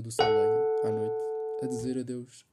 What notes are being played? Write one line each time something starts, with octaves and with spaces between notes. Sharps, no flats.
A4 F#5